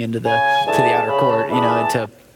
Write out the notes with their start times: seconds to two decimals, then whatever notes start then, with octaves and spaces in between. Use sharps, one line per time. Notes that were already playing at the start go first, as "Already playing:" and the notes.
0.25 C#3 G#5
0.67 E3 A3 D4 G#4 A5
1.08 C#3 B5
1.30 A5
1.50 E3 A3 D4 G#4 B5
1.72 A5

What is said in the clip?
into the to the outer court, you know, and to